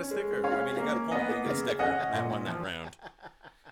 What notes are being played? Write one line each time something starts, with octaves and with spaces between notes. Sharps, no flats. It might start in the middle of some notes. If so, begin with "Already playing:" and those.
Already playing: C#4
G#3
C#4 C#5 F5
A#3
B3 D#5 F#5
C#3
C#4 D#5 F#5
A#2
F3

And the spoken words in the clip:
a sticker. I mean, you got a point. You didn't get a sticker. Matt won that round.